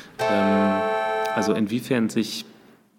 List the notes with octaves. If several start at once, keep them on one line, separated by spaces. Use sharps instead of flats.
A3 A4 C5 G5